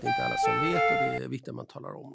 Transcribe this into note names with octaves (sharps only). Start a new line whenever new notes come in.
G5
A4
F5